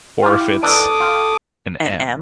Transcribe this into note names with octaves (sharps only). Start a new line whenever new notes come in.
E4 F4 G4
D#3 E3 D4 A4 D6 D#6
F4 G5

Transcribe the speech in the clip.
or if it's an An M.